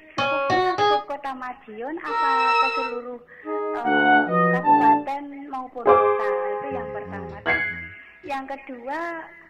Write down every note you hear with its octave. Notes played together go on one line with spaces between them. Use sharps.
C#4
F#4
G#4
A#4 E6
D#4 G#4
D2 F#5
F3 F#3 B4 D#5
A1 D3 D4 G4 A5
G#4 C5 D6
F#6 G#6 C7 C#7